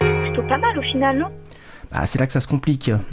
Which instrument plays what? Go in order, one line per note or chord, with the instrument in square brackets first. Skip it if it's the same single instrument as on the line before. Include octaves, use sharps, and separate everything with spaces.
[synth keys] F2 D#3 F#4 G#4 D7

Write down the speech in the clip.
C'est plutôt pas mal au final, non? Ah, c'est là que ça se complique.